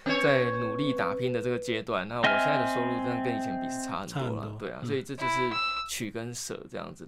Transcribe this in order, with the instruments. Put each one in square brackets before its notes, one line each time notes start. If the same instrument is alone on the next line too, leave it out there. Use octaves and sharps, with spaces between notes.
[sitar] C4 C#5 [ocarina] B4
[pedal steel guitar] C4 D#5 E5 G#5 F6
[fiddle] E4
E6